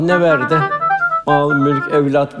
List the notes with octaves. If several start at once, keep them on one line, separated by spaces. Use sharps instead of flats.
D4
C#4
D4
E4
G4
D5
E5
G5
F5
E5
G5
F5
E5
A4
F4
E4